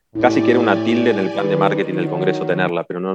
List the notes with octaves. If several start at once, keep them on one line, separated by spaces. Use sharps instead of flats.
A2 E4 G4 D5 G#5
D#3 B4
F#3